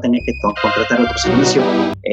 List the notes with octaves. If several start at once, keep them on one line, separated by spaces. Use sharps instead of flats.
D#7
C5 D#5 F5 C6 F6 F#6
F5 D6 G6
B2 F#3 G3 D#4 F#4
G3 B3 D#4 E4 G4 G#4